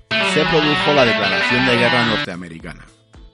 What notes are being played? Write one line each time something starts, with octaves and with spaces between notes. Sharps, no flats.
A3
G3
F#3
E3
F#3
G3
G3
A3
A3
G3
B3
A3
G3
F#3
F#3
E3
D3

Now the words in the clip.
se produjo la declaración de guerra norteamericana.